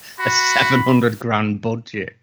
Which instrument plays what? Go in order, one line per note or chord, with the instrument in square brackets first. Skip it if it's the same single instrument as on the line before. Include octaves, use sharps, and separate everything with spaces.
[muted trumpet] F#4 [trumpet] B5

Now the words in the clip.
a 700 grand budget.